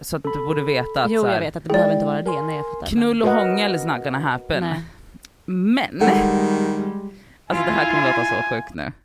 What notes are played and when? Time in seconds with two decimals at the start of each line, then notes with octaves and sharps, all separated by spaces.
0.25 A4 B5
1.70 G#3 E4 G#4 D5 G5
2.26 A#4 G#5 C6
3.24 F#4 A#4 B4 D#5 F#5
6.00 D#3 G3 G#3 A4 F#5
7.50 E4 F4 G#5